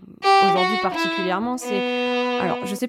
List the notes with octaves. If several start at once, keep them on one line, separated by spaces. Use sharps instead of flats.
G4
F#4
E4
B3